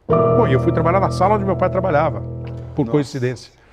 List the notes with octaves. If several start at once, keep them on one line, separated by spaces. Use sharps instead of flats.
E1 A#4 E5 D6